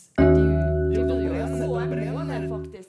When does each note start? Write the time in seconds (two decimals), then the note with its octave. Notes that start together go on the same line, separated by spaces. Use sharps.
0.18 D#2 D#3 C#4 F#4 E5 F#6